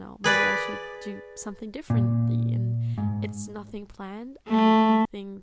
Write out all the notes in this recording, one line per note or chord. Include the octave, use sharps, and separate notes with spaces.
G#4 B4 D5
A#2
G#2
A3